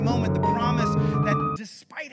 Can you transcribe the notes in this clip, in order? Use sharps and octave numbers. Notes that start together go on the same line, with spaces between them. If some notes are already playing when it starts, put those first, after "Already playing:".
Already playing: F#1 D3
F#2
D3
G#3 A#5
D#2 D6
G#3 D#6
D3
D3 D6
D#6
D3 D6
D#6